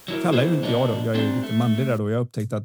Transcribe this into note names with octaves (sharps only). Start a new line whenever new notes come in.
F#3 E4 A#4
B3 D#4 E4 G#4 B4 C5
B2 B3 D4 C#5 D#5
C4 D4 G4
A3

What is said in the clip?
kallar ju inte jag då, jag är ju lite manlig där då, jag upptäckte att